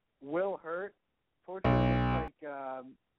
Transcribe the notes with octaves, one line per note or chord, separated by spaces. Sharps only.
B1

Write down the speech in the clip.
will hurt. Fortunately, it looks like um,